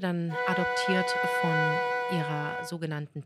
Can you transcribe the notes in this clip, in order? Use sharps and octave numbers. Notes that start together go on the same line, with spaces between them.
B4 F#5